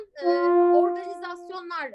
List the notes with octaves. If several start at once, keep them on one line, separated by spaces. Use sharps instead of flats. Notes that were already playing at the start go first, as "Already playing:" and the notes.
F4